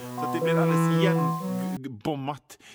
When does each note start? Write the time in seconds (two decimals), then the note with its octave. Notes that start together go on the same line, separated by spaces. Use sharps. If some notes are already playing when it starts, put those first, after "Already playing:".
Already playing: B2
0.17 F#5 C6
0.41 E3 B4
0.66 F#5 C6
0.91 B4
1.15 F#5 C6
1.40 F#3 B4